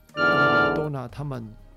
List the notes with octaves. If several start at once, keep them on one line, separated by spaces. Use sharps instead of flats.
E2 G#2 D3 D5 F6